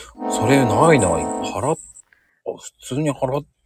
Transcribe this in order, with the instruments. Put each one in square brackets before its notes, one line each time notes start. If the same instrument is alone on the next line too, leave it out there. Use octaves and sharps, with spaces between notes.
[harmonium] A3 B3 C4 D#4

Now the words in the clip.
それないな。払っ、普通に払う